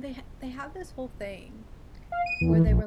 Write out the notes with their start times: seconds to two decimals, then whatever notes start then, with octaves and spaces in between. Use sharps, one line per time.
2.12 F5
2.26 D#7
2.41 E2
2.53 E3
2.66 A#1